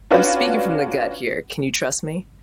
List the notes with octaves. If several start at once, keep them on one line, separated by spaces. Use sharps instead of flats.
C#4 D4 F4 F#4 B4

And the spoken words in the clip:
I'm speaking from the gut here. Can you trust me?